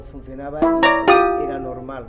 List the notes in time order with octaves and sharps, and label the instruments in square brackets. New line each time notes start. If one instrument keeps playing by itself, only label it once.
[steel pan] E4
[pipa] C#5 D5 [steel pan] A#5
[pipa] F4 [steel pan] G4 D#6